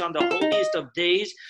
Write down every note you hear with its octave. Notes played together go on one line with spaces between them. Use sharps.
F4
A4
D#4
D#5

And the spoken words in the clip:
on the holiest of days